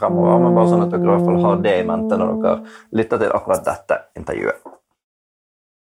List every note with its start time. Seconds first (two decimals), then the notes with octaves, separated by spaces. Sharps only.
0.09 F3
0.94 F3
1.78 A3